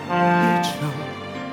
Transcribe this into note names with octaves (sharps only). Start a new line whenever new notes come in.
F3